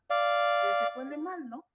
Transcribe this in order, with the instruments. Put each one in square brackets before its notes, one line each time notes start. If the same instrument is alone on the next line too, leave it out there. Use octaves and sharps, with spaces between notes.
[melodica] D5 F5